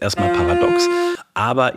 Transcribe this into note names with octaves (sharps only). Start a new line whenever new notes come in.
F3
F4